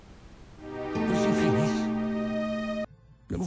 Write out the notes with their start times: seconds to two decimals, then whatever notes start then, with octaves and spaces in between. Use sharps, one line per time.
0.55 B2 D#4 G4
0.95 A3
1.84 D#5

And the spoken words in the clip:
Foi-se infeliz. Pelo